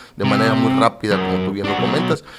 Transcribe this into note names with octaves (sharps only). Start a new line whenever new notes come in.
C3
F#2
D4 F#4
B1 F#3